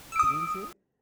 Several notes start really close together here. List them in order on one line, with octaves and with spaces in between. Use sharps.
E6 D7 D#6